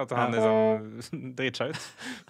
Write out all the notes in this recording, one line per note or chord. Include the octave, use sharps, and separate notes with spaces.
A3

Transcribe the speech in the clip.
at han liksom driter seg ut.